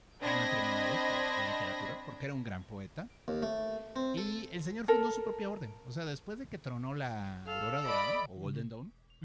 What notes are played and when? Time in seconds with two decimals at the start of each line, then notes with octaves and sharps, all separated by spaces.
0.21 C4 D4 D#5 B5 G#6 A#6
3.28 D#2
3.43 A3
3.96 C4
4.18 A4
4.88 A4 A#4
7.47 A4 F5
7.87 D5 D#5 B5 D7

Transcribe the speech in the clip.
ganó el premio Nobel por, de literatura porque era un gran poeta. Y el señor fundó su propia orden. O sea, después de que tronó la Aurora Dorada o Golden Dawn,